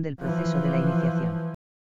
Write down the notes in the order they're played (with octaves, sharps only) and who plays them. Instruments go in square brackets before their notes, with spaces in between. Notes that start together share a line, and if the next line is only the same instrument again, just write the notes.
[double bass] E3 F3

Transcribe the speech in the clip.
del proceso de la iniciación.